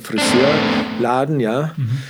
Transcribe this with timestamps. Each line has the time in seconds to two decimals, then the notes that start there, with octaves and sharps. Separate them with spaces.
0.18 D4
0.22 C4
0.26 A3
0.29 B3